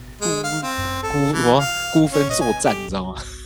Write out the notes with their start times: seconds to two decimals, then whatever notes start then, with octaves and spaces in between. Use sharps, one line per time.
0.21 G#3
0.44 F5
0.63 C4
1.03 A4
1.33 E3
1.59 F5
2.12 C#4
2.30 D#5
2.41 G#5
2.65 G4